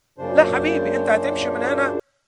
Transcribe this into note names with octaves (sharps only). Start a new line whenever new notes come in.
F#2 A#2 C#3 D4 C5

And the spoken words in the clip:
لا حبيبي أنت هتمشي من هنا